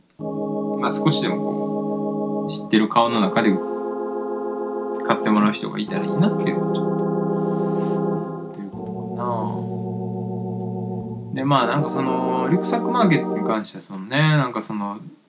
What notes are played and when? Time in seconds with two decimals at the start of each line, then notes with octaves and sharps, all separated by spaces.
0.19 D#3 G#3 C#4
3.04 A3 C4 F4 G#4
5.88 E3 G3 C4 F4 G#4
8.73 A#2 F#3 A3
11.58 F#3 A#3 D#4 G4